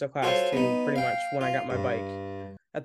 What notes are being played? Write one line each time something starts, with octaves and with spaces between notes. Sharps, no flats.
F4 F#4 A4 C5 C#5
B3 D#4
F5 G5
F4
G2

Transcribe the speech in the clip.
the class to pretty much when I got my bike at